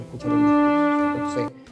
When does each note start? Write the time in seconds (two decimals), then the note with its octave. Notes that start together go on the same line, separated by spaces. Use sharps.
0.25 D4